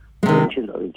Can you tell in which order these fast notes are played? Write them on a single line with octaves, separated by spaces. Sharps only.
G#3 C3 D#3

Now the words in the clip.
Yani onun için e,